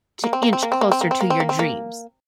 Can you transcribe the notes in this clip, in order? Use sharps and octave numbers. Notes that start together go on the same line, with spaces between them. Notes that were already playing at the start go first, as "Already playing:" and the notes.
A#3
C4
A#3
C4
A#3
C4
A#3
C4
A#3
C4
A#3
C4
A#3
C4
A#3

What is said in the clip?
to inch closer to your dreams?